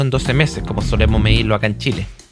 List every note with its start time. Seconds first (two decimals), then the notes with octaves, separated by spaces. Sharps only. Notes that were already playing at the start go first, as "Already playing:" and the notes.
0.14 F3 E4
0.59 F2
0.77 E1 F4
0.97 D2
1.14 A2 G3
1.29 C4 C#4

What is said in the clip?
en 12 meses como solemos medirlo acá en Chile.